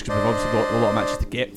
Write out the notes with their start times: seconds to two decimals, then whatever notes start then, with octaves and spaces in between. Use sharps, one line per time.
0.09 D4 C5 D5 D#5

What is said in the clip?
because we've obviously got a lot of matches to get